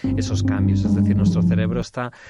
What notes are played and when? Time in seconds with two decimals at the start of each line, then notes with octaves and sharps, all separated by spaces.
0.04 G1 C4
0.31 G1
0.45 C4
0.58 G2
0.85 G2 G#3
1.13 G1
1.19 G3
1.26 F3
1.39 G1